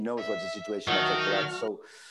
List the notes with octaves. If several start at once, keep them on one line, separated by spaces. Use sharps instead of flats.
E5
D#3 F#3 A3 F#4 F6